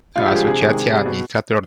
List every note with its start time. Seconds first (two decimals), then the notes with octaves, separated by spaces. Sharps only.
0.16 G2 F4
0.25 G4
0.31 D3 F3 G#3 G#4
0.46 C3 G#4
0.60 D#3 G#3
0.76 C3
0.91 G3
1.06 B2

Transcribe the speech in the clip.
Asociația Administratorilor